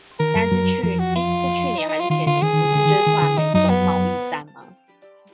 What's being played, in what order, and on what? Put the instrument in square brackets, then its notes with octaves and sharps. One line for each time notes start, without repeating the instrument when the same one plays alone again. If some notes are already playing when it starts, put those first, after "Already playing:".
[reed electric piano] D#3 [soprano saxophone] A#4
[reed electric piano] F#2 F#3
F#2 F#3
[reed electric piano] F2 F3 [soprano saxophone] A#4
[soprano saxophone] F#4
F4
D#4
D#4
F4
[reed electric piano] D#3 [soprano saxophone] F4
[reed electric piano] D3 [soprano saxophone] F4
[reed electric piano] D#3 [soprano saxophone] G#4
[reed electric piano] D#3
D3
D3
D#3
D#3
D3
[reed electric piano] D#3 [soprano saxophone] D#4
[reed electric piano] F#2 F#3 [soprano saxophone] D#4
[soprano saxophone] B3